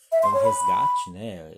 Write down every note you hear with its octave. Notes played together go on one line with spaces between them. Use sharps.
E5
C6
C#5
B5